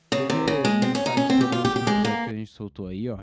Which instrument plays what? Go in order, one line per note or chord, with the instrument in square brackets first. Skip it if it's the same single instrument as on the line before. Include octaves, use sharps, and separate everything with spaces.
[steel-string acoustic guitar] C#3
C3
C#3
G#3
C4
C#4
D#4
C#4
C4
G4
F4
G4
G4
G#3
A#3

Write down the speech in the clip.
Teve mensagem sobre o último episódio que a gente soltou aí, ó.